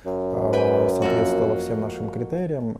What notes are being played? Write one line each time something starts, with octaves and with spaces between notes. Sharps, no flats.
F#2
B4 G5 G#5
F2 A#3 F#4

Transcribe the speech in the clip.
Э, соответствовало всем нашим критериям.